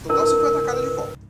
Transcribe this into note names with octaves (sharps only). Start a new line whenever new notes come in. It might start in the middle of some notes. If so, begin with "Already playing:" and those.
D4 E4 A#4 B4
A#4
B4